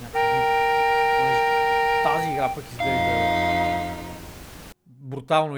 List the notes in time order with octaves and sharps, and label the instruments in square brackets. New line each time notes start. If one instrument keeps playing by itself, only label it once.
[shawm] A#4 [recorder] G5
[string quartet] F2 D#4 [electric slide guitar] F5